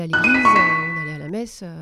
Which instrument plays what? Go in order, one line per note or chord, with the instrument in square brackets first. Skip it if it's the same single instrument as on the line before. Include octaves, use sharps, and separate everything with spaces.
[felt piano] F#6
D#7
B6
C#6
B6